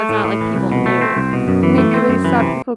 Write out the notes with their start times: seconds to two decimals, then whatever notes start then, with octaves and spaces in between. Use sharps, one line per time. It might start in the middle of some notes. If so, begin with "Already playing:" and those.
Already playing: A3
0.09 A2
0.24 A2
0.41 E3
0.55 C2
0.72 B2
0.86 A3
1.01 C4
1.17 C2
1.33 B2
1.48 F#2
1.63 E3
1.78 A3
1.94 C4
2.09 F#2
2.25 E3
2.40 C3